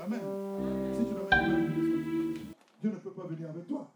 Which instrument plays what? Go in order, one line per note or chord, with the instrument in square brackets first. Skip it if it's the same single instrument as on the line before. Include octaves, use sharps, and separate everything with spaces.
[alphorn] G3
[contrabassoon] C2
[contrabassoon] D#2 [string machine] E4 [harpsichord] G5